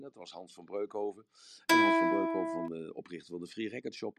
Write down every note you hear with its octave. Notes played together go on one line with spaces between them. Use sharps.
E4